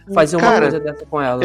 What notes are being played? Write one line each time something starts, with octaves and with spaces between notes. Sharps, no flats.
G3
A3 A4